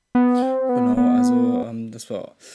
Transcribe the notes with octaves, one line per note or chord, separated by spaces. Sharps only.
B3
C4
B3
B3